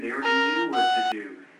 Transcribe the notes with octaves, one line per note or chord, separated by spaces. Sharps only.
A#4
F#5